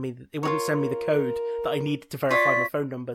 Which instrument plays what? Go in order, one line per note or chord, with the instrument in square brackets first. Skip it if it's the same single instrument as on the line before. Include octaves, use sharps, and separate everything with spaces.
[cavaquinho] F4 F#4 C#5 [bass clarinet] A#4
[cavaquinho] F4 F#4 C#5 [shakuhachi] D5 [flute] B6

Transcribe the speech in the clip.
me it wouldn't send me the code that I needed to verify my phone number.